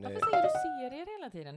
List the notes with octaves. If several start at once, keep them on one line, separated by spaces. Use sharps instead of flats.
E6
F5
D#5
F#5